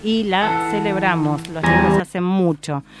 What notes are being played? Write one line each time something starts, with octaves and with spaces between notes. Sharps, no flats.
E3 A4 F#5
E2 E3 G3 B3 C5 G#5 A#5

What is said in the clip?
y la celebramos, los libros hacen mucho.